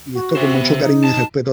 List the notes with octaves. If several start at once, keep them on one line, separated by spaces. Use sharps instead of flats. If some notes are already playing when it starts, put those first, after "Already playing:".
F#4
C5 E5
B3
C#3
D#4
A5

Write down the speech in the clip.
y esto con mucho cariño y respeto